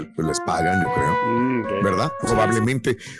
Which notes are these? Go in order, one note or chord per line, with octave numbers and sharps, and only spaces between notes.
F4
F#5
B4
C#5
F#4